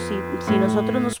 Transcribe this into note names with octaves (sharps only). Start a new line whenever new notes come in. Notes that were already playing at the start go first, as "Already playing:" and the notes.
Already playing: F2 F3 B3
A2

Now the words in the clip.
Si, si nosotros nos